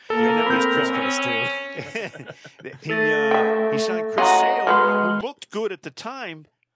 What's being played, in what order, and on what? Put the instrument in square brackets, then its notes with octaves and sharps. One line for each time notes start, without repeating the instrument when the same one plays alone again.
[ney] A#3 [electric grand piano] A4 [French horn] A#4
[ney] C4 [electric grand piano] B5 G6
[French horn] C#4
[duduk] A3 [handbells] A4 A6 A#6
[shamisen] E5 G5
[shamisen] F#3 C#4 F4 [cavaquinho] D#5 F#5 A#5
[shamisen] F#3 B3 B4 [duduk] G#3 [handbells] C6 F6